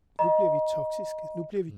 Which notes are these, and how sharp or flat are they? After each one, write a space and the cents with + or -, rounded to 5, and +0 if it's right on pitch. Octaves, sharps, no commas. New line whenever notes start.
D#5 +0 A#5 +35